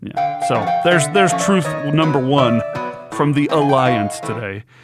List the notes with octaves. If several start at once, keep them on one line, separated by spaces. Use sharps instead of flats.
D3 F5 G5
F5 G5
F3 A3 C#4
F#5
F5 G5
F5
D3 E5 F#5
D#5 F5
F3 A3 C#4
D5 E5
D#3 C#5 D#5
F#3 B3
D#3 D5 E5
F#3 B3
A2
E3 A3 C4
G#5
G5
F#5
A2 D#5 F5
E3 A3 C4